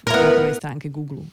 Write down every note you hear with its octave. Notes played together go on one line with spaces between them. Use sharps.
B3 E4 A#4